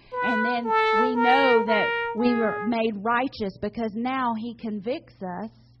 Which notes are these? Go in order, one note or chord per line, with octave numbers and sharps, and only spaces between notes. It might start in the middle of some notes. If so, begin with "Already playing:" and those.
B4
A4
A#4
A#4
G#4